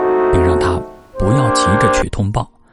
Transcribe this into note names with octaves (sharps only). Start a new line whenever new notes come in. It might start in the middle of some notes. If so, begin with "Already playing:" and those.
Already playing: A3 C4 D#4 F#4
A#3 D4 G4 C5